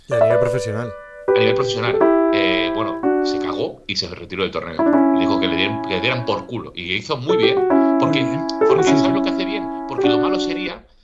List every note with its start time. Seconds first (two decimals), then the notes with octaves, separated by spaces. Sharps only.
0.11 D5
0.21 E5
0.30 B4 D5
1.28 G4 B4
1.87 G4
1.93 A4
2.00 E4 G4
3.03 D4 F#4
4.79 E4
4.86 D4
4.93 C#4 E4
7.29 A4
7.43 G4
7.57 F#4
7.70 C#4 E4
8.61 A4
8.69 G4
8.78 F#4
8.87 C#4 E4
9.98 G4
10.03 D4 F#4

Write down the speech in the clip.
Y a nivel profesional. A nivel profesional. Eh, bueno, se cagó y se retiró del torneo. Le dijo que le dieran, que le dieran por culo. Y hizo muy bien. Porque, porque sí, ¿sabes sí. lo que hace bien? Porque lo malo sería